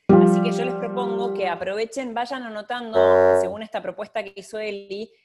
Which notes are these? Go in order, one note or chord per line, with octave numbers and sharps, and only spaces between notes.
F3 G3
F#2